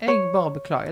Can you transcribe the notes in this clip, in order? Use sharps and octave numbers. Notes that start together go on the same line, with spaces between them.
C#5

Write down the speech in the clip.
Jeg bare beklager.